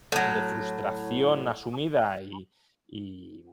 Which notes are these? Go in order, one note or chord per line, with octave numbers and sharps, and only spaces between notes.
A2 F#3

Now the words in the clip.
frustración asumida y,